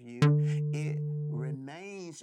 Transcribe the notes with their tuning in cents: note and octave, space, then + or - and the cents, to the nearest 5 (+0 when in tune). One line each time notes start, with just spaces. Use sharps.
D3 +25